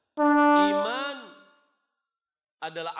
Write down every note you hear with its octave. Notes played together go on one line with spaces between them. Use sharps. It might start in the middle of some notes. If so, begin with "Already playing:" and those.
D4